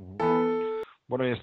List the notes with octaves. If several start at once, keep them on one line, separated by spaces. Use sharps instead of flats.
E3 B3 A4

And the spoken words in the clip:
Bueno,